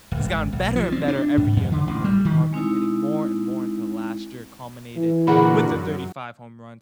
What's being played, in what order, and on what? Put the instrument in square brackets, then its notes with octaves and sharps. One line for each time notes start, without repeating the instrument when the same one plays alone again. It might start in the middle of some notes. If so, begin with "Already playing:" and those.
[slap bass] D1
G#1
B1
F3
C4
D4
G#2
F2
D3
A1
G3
D#3
[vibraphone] G#3 C4 D#4 E4
[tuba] E3
[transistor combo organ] A#2 D3 F#4 [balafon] G#4 F#5 B5
[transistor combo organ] F#2